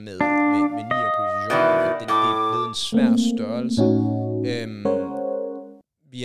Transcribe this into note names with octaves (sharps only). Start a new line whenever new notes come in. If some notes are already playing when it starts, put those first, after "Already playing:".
D4 F5
D#5
B2 D#3 E3 D5
A2 D6
A3 A#3 C4
A2 C#4 D#4 F#4
G#3 C#4 A#4 C5 C#5 F#5